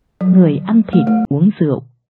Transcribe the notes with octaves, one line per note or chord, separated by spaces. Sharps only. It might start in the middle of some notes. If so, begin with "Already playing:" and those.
F#3
A3
A3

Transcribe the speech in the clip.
người ăn thịt uống rượu,